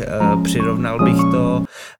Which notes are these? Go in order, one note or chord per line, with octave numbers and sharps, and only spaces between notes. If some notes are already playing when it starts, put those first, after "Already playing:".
F3 G#3 C#4 A#5
C#6
A#2 F3 G#3 C#4 D#6
C#6